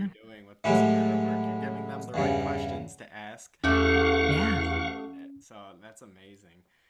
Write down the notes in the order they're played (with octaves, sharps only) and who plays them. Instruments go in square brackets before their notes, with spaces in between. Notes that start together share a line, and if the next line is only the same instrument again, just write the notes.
[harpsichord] A2 E3 F#3 G#3 G4
E2 G2 C#3
[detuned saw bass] E2 [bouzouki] A3 F#4 G4 [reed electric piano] C#4 [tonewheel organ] F5 F#5 C#6